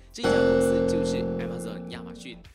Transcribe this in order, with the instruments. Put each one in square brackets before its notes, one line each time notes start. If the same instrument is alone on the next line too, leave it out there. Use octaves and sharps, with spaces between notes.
[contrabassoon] F1 [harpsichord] F2 A#2 F#5